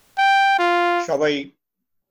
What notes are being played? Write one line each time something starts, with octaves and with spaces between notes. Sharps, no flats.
G5
F4